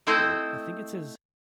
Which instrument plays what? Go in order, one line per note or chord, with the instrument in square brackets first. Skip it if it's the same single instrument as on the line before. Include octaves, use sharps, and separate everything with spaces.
[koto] A3 C4 E4 C5 D#5